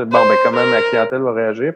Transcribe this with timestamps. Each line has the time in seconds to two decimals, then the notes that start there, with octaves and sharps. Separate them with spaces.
0.12 C5
0.56 A#4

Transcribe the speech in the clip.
Bon, ben comment ma clientèle va réagir.